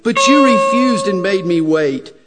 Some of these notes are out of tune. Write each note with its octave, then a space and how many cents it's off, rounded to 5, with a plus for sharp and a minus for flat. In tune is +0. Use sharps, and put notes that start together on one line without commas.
C#5 -30